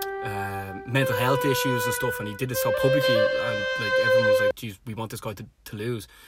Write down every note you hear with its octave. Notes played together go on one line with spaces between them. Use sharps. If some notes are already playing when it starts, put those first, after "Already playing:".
Already playing: G4
C5
B4
C5
D5
C5
C5
D5
C5